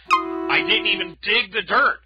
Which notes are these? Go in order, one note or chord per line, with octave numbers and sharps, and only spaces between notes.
E4 F#4 C6 D#6